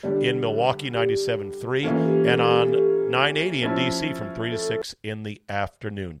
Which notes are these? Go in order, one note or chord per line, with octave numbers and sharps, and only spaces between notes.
D3 G3 D4 G4
G4
E3 A#3 C#4 F4 A4
G4
A4
G4
G4
A4
G4
F3 C#4 E4
A4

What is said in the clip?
in Milwaukee, 97.3, and on 980 in DC from 3 to 6 in the afternoon.